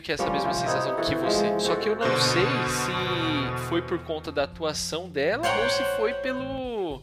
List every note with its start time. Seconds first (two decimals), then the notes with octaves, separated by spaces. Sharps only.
0.19 F3 G3 C#4
0.44 C3 F3 F4
0.66 B3 C4 D#4 E4
0.98 E3 F#4 A4
1.23 F3 G#3
1.64 C4 F#4 A4
2.01 B2 D3 C5 F#6
5.43 C5 C#5 F#5 G5 A#5